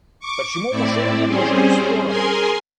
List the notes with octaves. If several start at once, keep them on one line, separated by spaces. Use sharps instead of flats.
C#6 D6
A2 C4 E4 D5
G3 C4 C#4 G#4 C5
G#4 A#4 G#5 C6